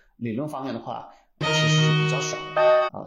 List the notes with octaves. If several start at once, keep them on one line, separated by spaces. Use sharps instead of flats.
D#3 A#4 D#5
F#4
F#4 D#5 G5 A5